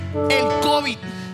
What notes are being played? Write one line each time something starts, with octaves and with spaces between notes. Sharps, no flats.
D4 A4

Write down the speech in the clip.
El COVID,